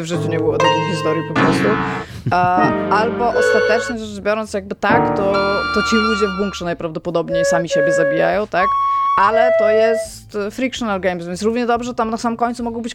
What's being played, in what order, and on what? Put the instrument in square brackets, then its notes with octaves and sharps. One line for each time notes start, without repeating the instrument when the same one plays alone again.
[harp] A2 D#3 C#4
[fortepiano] C5 A#5
C2 F#2
[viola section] F3 G3 [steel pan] A3 D#4 D#5
[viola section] A4 C#5 [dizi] B4 [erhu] F#6
[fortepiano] A#2 D3 D#3
[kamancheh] D6 F6
[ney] C#5
C#5
C#6
E5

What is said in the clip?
w życiu nie było takiej historii po prostu. Albo ostatecznie rzecz biorąc, jakby tak, to, to ci ludzie w bunkrze najprawdopodobniej sami siebie zabijają, tak? Ale to jest e, frictional games, więc równie dobrze tam na sam końcu mogą być